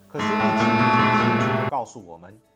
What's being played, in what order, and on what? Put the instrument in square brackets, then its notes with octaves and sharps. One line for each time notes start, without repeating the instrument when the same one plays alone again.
[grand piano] G#2 [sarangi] A3
[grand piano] A2
A#2
B2
G#2
A#2
C3